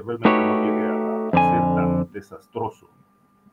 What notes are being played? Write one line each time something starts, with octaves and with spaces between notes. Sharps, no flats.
A3 D#4 F#4 G4 B4 C#5
F2 D3 G#5